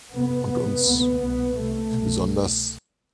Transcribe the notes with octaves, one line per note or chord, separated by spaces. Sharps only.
F2 C3 B3
F2 C3 B3
D2 C3 B3
C2 B2 B3
C2 C3 A3
C2 B2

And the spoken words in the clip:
und uns für besonders